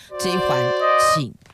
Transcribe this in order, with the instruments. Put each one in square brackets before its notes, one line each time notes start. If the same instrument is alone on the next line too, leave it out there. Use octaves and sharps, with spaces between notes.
[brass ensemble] F#4 C5 D5
[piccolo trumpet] D#5